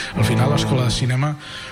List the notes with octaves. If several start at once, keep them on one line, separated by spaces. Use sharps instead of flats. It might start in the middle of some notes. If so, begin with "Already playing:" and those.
A2 E3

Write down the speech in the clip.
al final l'escola de cinema